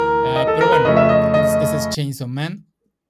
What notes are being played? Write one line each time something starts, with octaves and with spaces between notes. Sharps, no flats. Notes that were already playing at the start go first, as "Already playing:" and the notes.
Already playing: D2 E3 A#4
D#5
A4
A#4
B4
F2 C#3 F3 A3 D#5
E5
D#5
D#5